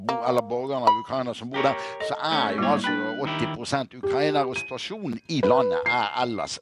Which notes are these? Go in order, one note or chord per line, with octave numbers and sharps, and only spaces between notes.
A#3
B5
G4 A#4 C#5
A4 D#5
A3 C#4
G#2 G3 A#3 E4 C#5
D4 B4 G5 B5
D#3 E4 G4
G4
D#7
B4
C7